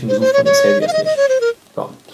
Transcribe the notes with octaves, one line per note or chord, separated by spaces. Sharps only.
C5
C5
C#5
C#5
D#5
F5
D#5
D#5
C#5
C5
A#4